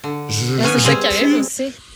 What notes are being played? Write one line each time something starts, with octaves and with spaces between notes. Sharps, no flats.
D3
B3 C#4 G#5
G3 C4 G#4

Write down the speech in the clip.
Je- Ouais, c'est ça qui arrive aussi.